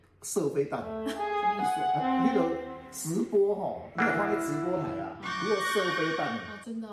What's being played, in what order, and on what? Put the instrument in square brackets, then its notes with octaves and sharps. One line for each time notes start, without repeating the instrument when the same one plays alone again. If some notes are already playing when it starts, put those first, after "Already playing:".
[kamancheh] A3
G#4
F#5
C4
[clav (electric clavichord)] E3 A#3 D4 [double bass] E4 [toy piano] F#5
[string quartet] C#6 D6 F#6 G6 A6 A#6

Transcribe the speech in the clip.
射飞弹。什么意思啊？那个直播吼，你也放在直播台啊，也有射飞弹呢。哦，真的。